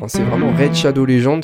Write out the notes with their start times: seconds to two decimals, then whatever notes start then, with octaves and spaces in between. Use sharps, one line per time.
0.15 G3
0.24 B2
0.33 F3
0.43 A#3
0.52 E3